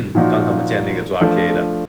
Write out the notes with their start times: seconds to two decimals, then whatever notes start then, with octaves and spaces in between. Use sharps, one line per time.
0.15 A#2 F3 A#3 D#4 F#4
1.20 F3 A3 D4